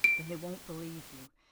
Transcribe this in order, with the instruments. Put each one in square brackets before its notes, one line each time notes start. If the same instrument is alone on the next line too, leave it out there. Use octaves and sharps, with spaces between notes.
[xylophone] D7